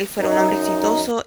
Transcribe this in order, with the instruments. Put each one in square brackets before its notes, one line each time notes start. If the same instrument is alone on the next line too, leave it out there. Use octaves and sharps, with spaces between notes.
[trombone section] F#2 D#4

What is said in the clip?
él fuera un hombre exitoso